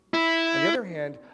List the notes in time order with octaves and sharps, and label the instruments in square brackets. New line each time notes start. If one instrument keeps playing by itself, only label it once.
[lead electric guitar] E4